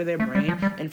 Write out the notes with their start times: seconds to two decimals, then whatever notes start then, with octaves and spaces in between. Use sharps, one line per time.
0.20 A3
0.35 G3
0.48 F3
0.62 G3